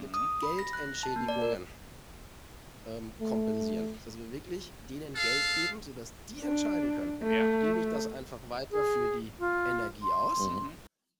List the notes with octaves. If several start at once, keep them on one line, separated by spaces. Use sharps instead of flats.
D#6
B5
A#6
F#6
A5
A#3
D5
A#4
A3
A4 F5
D4
A3
G#4
F4
C6